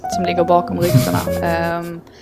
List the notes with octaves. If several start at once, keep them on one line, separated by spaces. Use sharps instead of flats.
F#5
F#2 F5
F5
B3
F#5
B3 F5
F#2
F3 D#5
F2
F2 C#5
F2